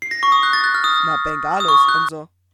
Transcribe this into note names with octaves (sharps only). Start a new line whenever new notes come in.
C7
A#6
C#6
D#6
F#6
A6
F#6
F6
D#6
D#6
C#6
F#6